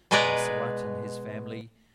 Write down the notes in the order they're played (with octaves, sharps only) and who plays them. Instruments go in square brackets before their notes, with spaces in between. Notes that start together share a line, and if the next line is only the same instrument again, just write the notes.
[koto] B2 G#3 G#4 B4 D5 A#5